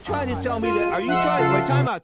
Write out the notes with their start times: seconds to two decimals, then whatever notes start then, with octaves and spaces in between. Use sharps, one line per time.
0.08 F#2
0.62 F4 D#7
1.06 F3 E5 F#5 C6 E6 F#6
1.38 C#3 F4 A4 E6 C7
1.69 C3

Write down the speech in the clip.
trying to tell me that? Are you trying? Wait, time out,